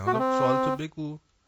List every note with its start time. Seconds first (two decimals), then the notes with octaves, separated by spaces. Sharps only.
0.07 F#4
0.13 A3
0.19 C4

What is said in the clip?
حالا سوال تو بگو.